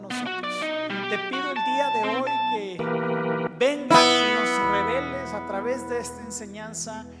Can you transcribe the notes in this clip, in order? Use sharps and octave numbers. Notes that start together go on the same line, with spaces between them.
B3
F#4
D5
D#4
G3
G4
F#4
A5
C4
A5
E3 A#3 G4 A#4 B4
B3 E4